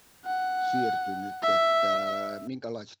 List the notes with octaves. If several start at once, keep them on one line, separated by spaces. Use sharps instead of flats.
F#5
E5